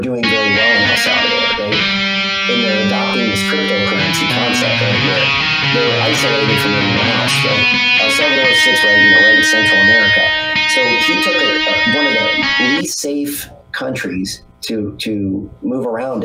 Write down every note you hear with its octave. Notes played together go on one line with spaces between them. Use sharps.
C#4
A#3
B3
A#3
B3
A#3
E3
G3
E3
B2
A#2
B2
C#3
B2
C#3
D#3
C#3
A#2
B2
C#3
C#3
A#2
A#2
B2
C#3
B3
B3
C#4
D#4
D#4
D#4
C#4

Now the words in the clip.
doing very well in El Salvador, right? And they're adopting this cryptocurrency concept, right, where they're isolated from everyone else, right? El Salvador sits right, you know, right in Central America. So he took a, a, one of the least safe countries to to move around